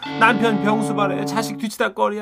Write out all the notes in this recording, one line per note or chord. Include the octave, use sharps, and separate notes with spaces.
D3 C#4 A5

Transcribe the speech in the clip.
남편 병수발에 자식 뒤치다 거리.